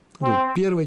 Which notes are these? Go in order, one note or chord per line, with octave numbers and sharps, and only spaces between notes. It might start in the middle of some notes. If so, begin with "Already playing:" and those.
C4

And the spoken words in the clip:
Был первая